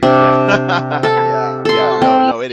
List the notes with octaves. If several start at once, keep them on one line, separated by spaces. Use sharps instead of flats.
C3 D4
A4 A5
A4 C6
C4